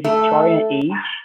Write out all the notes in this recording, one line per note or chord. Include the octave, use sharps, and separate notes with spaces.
A3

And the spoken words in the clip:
Victorian age